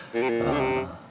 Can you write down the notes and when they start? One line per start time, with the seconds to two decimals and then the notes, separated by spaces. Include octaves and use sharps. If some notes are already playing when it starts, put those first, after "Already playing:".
0.15 A#2
0.23 C3
0.29 A#2
0.53 D3
0.60 C3